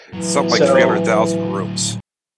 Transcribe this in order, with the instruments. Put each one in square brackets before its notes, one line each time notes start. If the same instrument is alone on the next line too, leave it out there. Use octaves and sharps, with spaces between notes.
[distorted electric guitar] A2 F#3 [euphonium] E3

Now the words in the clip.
Something like so, 300,000 rooms.